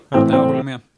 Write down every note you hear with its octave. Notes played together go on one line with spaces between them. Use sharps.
A2 E3 C4
C4